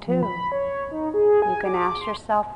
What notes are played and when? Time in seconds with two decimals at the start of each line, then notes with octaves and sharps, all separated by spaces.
0.07 F3
0.23 B5
0.52 C#5
0.91 D#4
1.14 G#4
1.42 G#5
1.65 D6
2.01 C6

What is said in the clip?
to. You can ask yourself